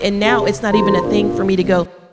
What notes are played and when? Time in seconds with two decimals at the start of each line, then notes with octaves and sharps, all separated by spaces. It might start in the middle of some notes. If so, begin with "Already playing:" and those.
0.23 C3 G#4 E5 A5
0.71 G#1 E3 G4 G#4 C5 A#5
1.02 G1 A#2
1.56 C2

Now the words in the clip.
And now it's not even a thing for me to go,